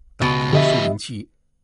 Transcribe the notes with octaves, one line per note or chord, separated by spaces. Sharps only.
C#2 B2
D3 F3 G4 B4 D#5 E5